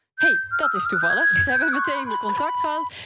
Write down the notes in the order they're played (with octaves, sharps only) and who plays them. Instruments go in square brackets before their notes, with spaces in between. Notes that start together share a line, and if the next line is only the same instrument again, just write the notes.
[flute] G6
F6
E6
D#6
F6
F#6
G6
G#6
G6
F#6
C#6
C6
B5
B5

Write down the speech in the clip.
hey, dat is toevallig. Ze hebben meteen contact gehad.